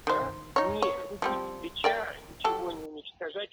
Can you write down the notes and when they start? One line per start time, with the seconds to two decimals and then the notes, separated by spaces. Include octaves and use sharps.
0.07 D#3 C5
0.56 D#4 C#5
0.82 C#5
1.22 F3 G3 C4
1.84 A#4 D5 G5
2.44 F#3 G4 A4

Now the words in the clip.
да, не рубить плеча, ничего не уничтожать,